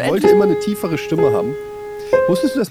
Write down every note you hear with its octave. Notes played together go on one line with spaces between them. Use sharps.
G#4
G#4
C5